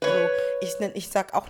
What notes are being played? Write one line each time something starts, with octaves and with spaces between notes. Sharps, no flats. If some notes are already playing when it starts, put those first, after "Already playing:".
B4 C#5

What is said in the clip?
So, ich, ich sag auch